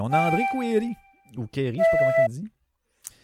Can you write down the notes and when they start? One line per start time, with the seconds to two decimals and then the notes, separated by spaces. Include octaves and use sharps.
0.11 G5
1.78 E5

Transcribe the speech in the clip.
On a André Couéry, ou Kerry, je sais pas comment il dit.